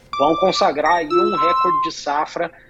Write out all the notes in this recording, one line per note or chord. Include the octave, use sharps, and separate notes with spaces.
D6
A#6
F4 E6
C6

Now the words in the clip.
vão consagrar aí um recorde de safra